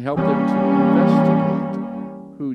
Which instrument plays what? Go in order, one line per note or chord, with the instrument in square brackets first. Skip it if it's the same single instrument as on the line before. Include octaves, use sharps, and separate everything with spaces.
[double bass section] E3 G3 A#3 C#4